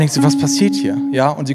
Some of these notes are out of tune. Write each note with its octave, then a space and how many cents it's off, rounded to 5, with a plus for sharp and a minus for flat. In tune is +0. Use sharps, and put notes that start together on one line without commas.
C#4 +10